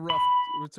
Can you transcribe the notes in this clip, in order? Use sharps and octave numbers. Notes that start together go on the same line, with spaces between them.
B5